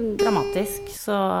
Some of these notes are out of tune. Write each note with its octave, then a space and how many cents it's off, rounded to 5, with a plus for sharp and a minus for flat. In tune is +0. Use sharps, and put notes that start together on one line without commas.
G4 +40